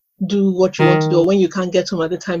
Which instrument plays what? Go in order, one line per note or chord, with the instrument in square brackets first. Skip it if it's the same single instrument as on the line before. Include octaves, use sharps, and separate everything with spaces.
[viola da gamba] D#3